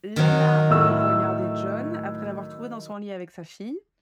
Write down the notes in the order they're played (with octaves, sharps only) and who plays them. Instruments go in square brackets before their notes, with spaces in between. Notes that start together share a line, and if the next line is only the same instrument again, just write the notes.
[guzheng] D#3 F#3
[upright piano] A2 A3 E6